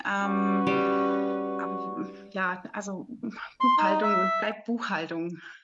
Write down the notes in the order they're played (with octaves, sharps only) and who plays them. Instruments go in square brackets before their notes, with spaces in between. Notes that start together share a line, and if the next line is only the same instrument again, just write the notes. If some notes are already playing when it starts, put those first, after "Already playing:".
[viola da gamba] C#4 B4 [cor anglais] F#4
[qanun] G3
[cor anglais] F#4
[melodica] C6
D#4
E5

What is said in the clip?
Ähm, aber ja, also Buchhaltung und bleibt Buchhaltung.